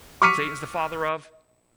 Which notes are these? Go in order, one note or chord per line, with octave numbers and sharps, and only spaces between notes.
C#6 D6 F6 B6 C#7 D#7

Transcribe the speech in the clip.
Satan's the father of